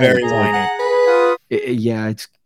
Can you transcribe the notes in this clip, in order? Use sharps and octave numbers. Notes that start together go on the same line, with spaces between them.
G#4 A#5
F#5
G#4 B4
F4 F#5 D#6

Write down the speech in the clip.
very It's whiny. it- it- yeah, it's